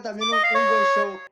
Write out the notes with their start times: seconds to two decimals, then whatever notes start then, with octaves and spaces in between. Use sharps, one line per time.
0.21 D6
0.32 D#5
0.43 F5
0.55 C#5